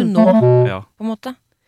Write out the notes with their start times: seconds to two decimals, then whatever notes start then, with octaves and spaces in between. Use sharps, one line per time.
0.17 A3
0.25 F#3
0.33 A3
0.41 B2